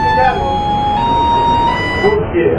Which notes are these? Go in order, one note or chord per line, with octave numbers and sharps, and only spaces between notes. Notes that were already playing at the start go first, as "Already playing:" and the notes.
Already playing: A5
G#5
A#5
B5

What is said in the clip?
me enganou. Porque